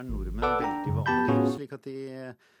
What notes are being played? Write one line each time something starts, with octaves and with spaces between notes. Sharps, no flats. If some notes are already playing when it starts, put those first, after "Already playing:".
G#1
A4 B4 D5 F#5 D6 E6
D4 G5 A#5
F#2 C#3
B3 G4 A5 B5 G6
A2 B3 C#4 F4 F#4 G#4